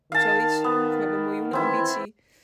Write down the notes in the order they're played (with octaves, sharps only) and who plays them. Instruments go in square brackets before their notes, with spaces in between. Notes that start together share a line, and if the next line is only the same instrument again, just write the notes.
[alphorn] D#3 [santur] F5 A5
[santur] B3
[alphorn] E3 [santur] C4 E4